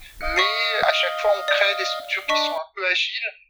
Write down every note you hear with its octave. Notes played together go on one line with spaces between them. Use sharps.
D#5 F5
C#6 B6 C7
D5
D4 D#5 C#6 B6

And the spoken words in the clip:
mais à chaque fois on crée des structures qui sont un peu agiles